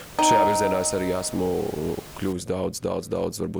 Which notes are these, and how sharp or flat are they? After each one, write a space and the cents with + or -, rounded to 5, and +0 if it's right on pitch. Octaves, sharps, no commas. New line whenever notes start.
C4 -25 D#4 +0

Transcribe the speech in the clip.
šajā virzienā es arī esmu kļuvis daudz, daudz, daudz